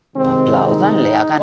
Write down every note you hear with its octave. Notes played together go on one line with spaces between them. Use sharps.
C3 D#3 G#3 C4
D#4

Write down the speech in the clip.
Aplaudan, le hagan.